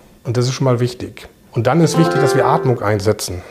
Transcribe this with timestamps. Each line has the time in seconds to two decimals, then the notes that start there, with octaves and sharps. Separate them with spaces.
1.84 A4
1.94 C4
2.05 F4
2.15 G4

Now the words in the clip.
Und das ist schon mal wichtig. Und dann ist wichtig, dass wir Atmung einsetzen.